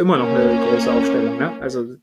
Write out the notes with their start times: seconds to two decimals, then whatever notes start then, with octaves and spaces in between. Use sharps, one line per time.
0.14 A#3 C#4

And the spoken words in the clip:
immer noch eine große Aufstellung, ne? Also.